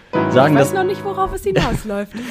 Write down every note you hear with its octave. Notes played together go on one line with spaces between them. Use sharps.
G#2 D#3 F#3 C#4 E4 B4
C#5
C#5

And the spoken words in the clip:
sagen, ich dass weiß noch nicht, worauf es hinausläuft.